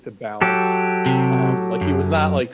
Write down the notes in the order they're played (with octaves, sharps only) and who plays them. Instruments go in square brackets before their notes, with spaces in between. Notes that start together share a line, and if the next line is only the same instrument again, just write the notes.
[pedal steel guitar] F#3 G4 A4
[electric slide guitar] C3
F#2